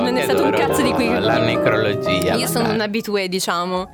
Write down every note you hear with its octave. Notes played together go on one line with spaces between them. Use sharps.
F#3 A4
A4
D#3 G4
G#4
F#3 A4
A#4
D#2
C5
D#3 C#5
F#3
D#3 E5
D#5
F#3
D5
C3 D#5
C3
E3 D#5
G#3
E3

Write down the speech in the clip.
Non che è stato un cazzo la, di quickie. La necrologia. Io sono un abitué, diciamo.